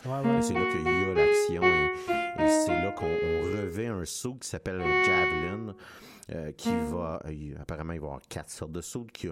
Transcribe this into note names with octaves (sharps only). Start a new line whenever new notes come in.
A#3
F#4
F#4
G#4
F#4
F4
D#4
F4
G#4
F#4
A#3